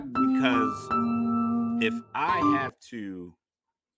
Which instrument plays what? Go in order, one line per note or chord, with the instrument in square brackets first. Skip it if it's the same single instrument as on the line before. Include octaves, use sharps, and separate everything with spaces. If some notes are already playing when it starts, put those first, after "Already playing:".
[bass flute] C4 [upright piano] E6
[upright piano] D6
[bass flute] A#3 [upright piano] E6
[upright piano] C6
[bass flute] D4 [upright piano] D6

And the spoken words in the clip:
him because if I have to